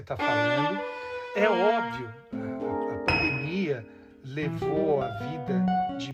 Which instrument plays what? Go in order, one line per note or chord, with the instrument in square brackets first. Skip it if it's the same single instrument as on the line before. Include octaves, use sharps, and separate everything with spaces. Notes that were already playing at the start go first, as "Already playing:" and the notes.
[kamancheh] D4
B4
A#3
[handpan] A3 C4
D4 G#4 A#4
[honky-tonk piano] D#7
[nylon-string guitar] E3
G4
G3
F5
B3
F#3
F#5
C#4